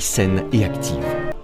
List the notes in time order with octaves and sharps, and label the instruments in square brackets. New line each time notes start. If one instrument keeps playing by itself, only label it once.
[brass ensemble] D#3 G4 [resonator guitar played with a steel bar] A#3 D4
[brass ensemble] A#2 [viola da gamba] C#3 [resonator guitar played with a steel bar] C#4
[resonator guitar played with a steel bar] D#3 F3 [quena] D#5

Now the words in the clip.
saine et active.